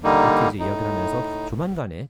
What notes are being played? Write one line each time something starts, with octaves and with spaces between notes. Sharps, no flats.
D3 G3 A#3 D#4
A2 D#4